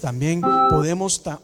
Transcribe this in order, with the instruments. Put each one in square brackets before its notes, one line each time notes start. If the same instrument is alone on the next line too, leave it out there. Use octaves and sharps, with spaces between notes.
[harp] C4 G4 [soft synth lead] G5 [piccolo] E6